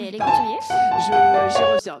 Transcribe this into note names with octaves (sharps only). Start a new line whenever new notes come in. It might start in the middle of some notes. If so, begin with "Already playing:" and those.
G#5
A5
F#5
A5
F#5
D5
C#5